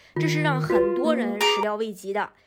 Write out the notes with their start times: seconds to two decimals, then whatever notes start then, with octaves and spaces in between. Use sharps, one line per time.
0.16 D#3 F4
0.70 F4 F#4 B4
1.05 A#3
1.41 G#4 A#5 D6